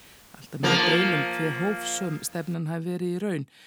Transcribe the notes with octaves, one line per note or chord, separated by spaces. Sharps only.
F3 A#3